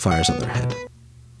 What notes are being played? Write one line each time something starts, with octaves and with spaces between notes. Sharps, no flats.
F#5
B3
B2
B2
B4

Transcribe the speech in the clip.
fires on their head.